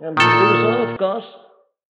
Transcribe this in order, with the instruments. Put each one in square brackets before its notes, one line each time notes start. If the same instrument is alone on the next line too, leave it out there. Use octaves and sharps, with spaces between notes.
[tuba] A#2 [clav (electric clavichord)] D#3 A4